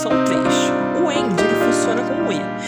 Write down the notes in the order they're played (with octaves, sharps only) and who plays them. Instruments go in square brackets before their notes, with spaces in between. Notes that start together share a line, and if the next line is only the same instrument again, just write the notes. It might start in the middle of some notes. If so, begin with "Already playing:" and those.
Already playing: [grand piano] C3 D#4
C3 C4 D#4
D#4
G3 D4 F4
G3
A#2 F4 G#4
D#4 G4
A#2
D4 F4
G3
G3